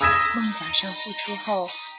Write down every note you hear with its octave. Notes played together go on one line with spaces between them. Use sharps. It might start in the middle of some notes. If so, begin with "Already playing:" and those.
D#6 E6 G#6 A#6 B6 E7